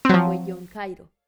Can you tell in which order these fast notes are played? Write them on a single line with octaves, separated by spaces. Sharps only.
C4 F#3 F3